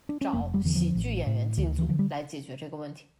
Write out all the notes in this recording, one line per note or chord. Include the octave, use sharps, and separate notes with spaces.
D4
C#4
F1 A#3
G3
E2 D3 E3
F3
A1
A2
D2 D3
E3
D3 F3
G3